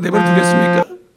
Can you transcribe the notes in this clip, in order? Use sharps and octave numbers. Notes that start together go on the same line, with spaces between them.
F3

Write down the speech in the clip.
내버려 두겠습니까?